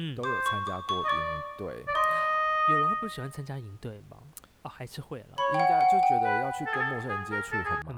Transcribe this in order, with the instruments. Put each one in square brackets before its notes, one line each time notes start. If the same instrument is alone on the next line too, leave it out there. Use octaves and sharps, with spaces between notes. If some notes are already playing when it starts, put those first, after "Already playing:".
[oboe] C5 [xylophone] D6
[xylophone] C#6
D6
C#6
[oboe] D#5
[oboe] D5 [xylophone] C#6
[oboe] D5
[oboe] D#5 [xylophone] C6
[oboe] C#5 [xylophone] B5
[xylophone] G5
F#5
F#5
G5
[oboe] B4
A4
G#4
A4
G#4
A#4
A4
G#4